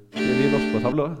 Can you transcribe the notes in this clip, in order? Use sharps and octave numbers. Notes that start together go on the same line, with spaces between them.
A3 D4 G4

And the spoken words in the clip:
det er nynorsk på tavla.